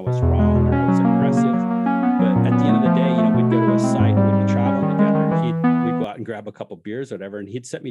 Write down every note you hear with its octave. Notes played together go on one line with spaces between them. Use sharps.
B2
E2
G#3
B2
C#4
F#3
A#3
C#3
A#3
F#3
A#3
C#4
B3
F#3
A#2
B3
A3
F3
F3
A3
B2
E4
G#3
C4
G#2
G3
G3
G3
C#4
D#3
G#3
D#3
E3
E3
B3
B3